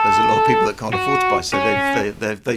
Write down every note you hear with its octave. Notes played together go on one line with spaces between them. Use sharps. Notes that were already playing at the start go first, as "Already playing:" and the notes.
Already playing: A4
F#4
C#4